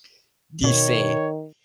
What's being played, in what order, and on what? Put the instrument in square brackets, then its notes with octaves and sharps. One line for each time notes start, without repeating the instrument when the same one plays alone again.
[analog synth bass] B2 [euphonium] D#3 [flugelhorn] C#5